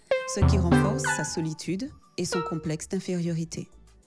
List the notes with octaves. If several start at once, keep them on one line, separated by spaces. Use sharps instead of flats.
C5
E2 C3 E3
D3 B3 G4 C5
G#5 A5 B5 F#6
A#4 E6